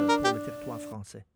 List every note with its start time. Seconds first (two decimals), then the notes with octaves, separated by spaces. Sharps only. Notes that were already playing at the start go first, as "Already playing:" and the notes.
Already playing: D4
0.09 A#4
0.24 G4